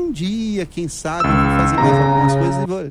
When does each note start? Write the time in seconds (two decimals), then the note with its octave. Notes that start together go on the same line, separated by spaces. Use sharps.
1.20 C#2 E6
1.78 C#3 A#5